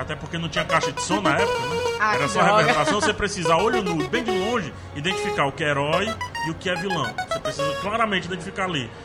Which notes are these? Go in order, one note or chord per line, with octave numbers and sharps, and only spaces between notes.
D#5
C#5
B4
B4
D#4
D#4
A#4
B4
A#4
B4
A#4
B4
A#4
B4
C#5
D#5
B4
A#4
F#4
G#4
F#4
E4
F#4
G#4
C#5
E5
B5
A#5
G#5
G#5
F#5
F#5
E5
D#5
C#5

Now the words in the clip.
até porque não tinha caixa de som na época, né? Ah, Era só droga. reverberação, você precisa, a olho nu, bem de longe, identificar o que é herói e o que é vilão. Você precisa claramente identificar ali.